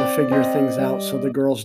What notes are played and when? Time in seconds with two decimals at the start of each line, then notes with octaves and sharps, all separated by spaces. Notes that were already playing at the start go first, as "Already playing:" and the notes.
Already playing: C4 D5
0.31 C4 D#5
0.79 G3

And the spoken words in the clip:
to figure things out so the girls